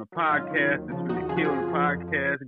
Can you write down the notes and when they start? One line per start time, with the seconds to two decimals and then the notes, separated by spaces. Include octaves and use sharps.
0.12 D#3 F#3
0.26 D#4
0.31 G#2 C#4 F4
0.50 D#3 F#3
0.70 D#2
0.90 C#3 F3
1.09 D#2 D#4 F#4
1.29 C#3 F3 G#4
1.37 F#4
1.44 F2 F4 G#4
1.68 F3
1.87 F2
2.08 F3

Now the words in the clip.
a podcast that's going to kill the podcast